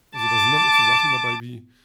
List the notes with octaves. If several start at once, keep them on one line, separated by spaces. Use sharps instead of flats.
A5 D6